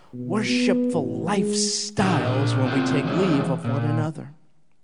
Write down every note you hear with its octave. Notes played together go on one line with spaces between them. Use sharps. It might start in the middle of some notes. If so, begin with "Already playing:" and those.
B2
B3
A1
G#3
A#2 D3 D#3 D4 G4
A#2 D4
C3 C4 F4 F#4
D3 E3 F3 G#3 C4 C#4
A#2